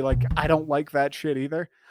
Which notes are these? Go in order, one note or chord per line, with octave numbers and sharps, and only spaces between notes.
B2
D#3
C#3